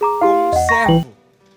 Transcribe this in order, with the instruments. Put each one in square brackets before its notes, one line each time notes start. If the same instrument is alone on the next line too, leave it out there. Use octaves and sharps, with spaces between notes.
[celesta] G#4 A#5 D6
[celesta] E4 G4 [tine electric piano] F5 C6
[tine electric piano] E2 [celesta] D#5 F#5
[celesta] A#5 C#6 [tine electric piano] A#6
[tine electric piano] B1 E3 [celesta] G5 F#7